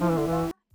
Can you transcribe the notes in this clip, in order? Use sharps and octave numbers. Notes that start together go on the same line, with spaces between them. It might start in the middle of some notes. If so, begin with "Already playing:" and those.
F3 E4
E3
D3
E3